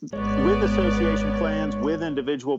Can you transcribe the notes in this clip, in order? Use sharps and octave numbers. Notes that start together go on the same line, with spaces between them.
G#1 G#3 B3 C#5 D5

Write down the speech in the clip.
With association plans, with individual